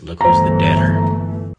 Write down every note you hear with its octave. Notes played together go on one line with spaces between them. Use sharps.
G1 E3 A3 C5 A#5